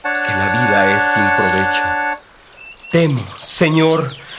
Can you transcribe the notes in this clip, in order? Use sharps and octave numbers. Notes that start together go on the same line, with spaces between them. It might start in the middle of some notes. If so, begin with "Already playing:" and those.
D4 C#5 F#5 A5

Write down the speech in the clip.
Que la vida es sin provecho. Temo, Señor,